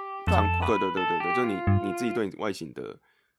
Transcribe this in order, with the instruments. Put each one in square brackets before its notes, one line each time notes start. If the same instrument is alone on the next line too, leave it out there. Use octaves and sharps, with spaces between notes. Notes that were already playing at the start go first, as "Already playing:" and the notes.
Already playing: [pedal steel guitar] G4
[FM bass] F2 [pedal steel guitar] A4
[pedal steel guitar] B4
A4
G4
F4
[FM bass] G2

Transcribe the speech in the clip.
状况。对对对对对，就是你你自己对你外形的